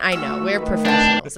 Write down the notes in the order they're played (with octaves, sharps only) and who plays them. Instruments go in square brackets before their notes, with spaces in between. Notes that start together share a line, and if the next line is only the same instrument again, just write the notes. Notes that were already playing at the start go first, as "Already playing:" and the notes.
[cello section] A3 F4 F#4 [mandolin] E6
[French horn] D#3 [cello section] A3 B4
[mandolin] C4 A5 [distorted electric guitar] D4